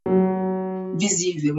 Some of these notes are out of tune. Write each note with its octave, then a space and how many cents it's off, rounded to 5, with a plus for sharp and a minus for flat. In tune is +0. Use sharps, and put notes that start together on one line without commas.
F#3 +25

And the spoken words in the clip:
visível.